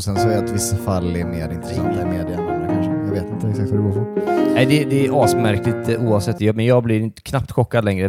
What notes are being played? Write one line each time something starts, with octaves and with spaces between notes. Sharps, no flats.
A#2 F4
A#3
A#2
A#3
A#3
A#2
A#3
A#2
D#4
F2 F4
D#3 D#4
F2
G#4
D#3 F4
F2 D#4
D#3
G#3
F2
C3
G#3
G#3
G#3
F4
C3 D#4
C3
C3
C3
F3 F4
A#2
A#2
A#2
F3